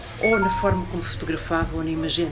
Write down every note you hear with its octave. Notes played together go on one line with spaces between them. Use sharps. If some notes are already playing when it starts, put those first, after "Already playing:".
C#7
F6
A#5